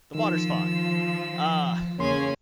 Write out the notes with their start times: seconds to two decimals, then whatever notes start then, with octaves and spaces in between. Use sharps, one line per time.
0.15 D#3 F3 E6
1.98 E2 C#3 A#3 C#4 G#4 C#5 G#5 C6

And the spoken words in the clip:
The water's fine. Uh,